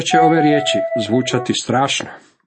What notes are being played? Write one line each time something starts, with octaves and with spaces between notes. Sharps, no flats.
F#5
E5
E5
E5
F#4